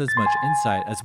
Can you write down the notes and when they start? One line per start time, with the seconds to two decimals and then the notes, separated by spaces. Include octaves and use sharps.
0.08 A6
0.17 C6
0.26 G#5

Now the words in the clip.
as much insight as